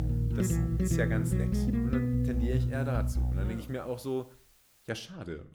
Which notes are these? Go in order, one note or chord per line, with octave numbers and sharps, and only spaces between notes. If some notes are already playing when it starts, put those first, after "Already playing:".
Already playing: A#1 D#3
A#2
A#2
F#3
B1 E3
B1
F#3
B2 E3
B2
B1 F#3
B1 G#3
B3
B2 A#3
B2 B3
B1
B1
B2
B2
B1
B1